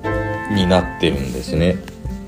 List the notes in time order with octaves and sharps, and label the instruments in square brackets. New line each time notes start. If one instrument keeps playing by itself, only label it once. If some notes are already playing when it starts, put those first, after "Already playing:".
[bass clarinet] G#2 [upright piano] E4 A4 C5 [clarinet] A5
[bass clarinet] C4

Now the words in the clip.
になってるんですね。